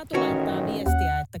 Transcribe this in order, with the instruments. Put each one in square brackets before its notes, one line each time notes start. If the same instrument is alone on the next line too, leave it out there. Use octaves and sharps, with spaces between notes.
[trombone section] A1 D#3 [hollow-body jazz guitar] C#4 F#4
[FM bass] D#2 [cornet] F#5